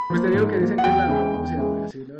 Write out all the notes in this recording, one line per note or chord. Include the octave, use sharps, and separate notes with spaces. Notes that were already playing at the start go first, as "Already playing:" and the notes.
Already playing: B5
F3 A#3
G#2
F3 A#3
F#5
E2 G5
C#3 E3 G#3
E2
C#3 E3 G#3